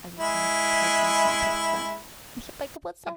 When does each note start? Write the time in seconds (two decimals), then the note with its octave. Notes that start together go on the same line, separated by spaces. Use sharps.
0.19 G#3 E4